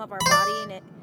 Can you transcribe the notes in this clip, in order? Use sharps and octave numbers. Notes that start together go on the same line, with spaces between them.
B5
C5
D5